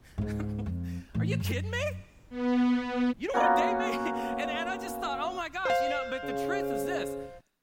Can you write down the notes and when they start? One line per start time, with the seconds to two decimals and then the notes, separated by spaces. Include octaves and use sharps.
0.18 C#2 G#2
0.66 F2
1.14 A2 E3
1.40 F#2
2.30 B3
3.34 A#3 B3 C#4 F#4
5.65 C5 F5
6.24 C#3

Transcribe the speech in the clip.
Are you kidding me? You don't want to date me? And, and I just thought, oh my gosh, you know, but the truth is this